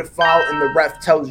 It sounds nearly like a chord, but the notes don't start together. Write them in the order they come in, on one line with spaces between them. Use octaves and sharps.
G6 A#5 E6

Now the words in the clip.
a foul and the ref tells